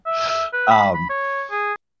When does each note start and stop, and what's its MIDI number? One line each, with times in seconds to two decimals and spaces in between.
0.06 0.28 76
0.29 0.45 76
0.53 0.68 71
0.71 0.88 83
0.94 1.07 83
1.09 1.44 73
1.51 1.73 68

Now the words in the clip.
um,